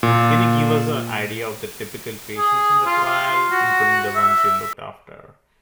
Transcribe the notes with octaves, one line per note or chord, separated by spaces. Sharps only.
A#2
G#4
F4
F#4
E5